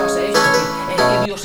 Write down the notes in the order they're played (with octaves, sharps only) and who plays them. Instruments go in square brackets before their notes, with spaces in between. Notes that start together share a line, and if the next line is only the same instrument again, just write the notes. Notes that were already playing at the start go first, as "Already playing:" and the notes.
Already playing: [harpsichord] C#3 G#3 C#4
E3 A3 C#4 B4
C#5
B4
B2 A3 C#4